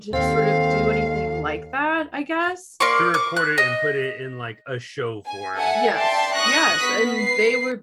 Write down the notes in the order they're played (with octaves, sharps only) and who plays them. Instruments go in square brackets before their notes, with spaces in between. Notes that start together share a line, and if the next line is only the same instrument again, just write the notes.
[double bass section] D#2 [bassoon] C4 [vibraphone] A4 G5 [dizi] F5
[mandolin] A#3 D5 C6 C#6
C#6 D6
F#6
D#5
[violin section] G#5
A4 E5 F#5 G#5
D5 E5 G5 A5 C6
C#6 D#6 F#6 A#6
B3 B6
B4 C7